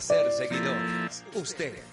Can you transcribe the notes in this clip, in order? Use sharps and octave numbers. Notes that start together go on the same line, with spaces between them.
D5
F3 A#3 E4 A4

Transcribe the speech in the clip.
ser seguidores. Usted